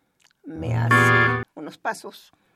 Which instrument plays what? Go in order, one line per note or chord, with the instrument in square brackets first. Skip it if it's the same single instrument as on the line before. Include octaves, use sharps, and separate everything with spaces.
[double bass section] E2 A#2
[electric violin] B3 G4 [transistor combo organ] F4 G#4 D5 [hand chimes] C#6 A6